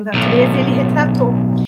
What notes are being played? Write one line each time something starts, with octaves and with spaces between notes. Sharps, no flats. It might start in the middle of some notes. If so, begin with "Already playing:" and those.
B1 A2